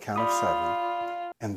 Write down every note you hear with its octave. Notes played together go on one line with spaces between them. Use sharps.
F4 D5 B5 D#6